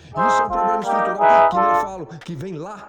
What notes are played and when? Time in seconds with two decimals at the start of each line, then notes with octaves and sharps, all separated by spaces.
0.14 D#4 G#4 C5 E5
0.49 C4 F4 A4
0.83 G3 A#3 D#4 G4
1.18 D#4 G#4 B4 E5
1.53 D4 F4 A4